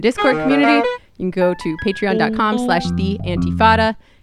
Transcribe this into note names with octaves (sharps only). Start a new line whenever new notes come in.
G#4
D#3
D3
A#3
B4
A5
B5
G#6
A3
B3
G5
F2
G1
F2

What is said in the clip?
Discord community, you can go to patreon.com slash the antifada